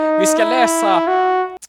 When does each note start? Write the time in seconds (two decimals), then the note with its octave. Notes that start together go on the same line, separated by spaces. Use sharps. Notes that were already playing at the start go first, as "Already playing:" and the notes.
Already playing: D#4
0.38 E4
1.07 F#4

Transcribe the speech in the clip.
Vi ska läsa